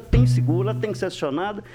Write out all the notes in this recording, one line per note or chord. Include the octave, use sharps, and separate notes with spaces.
B2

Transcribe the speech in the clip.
tem seguro, ela tem que ser acionada.